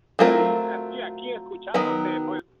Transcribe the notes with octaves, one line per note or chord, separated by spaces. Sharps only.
F#3 A3 C4 F4 A#4
D#3 F#3 B3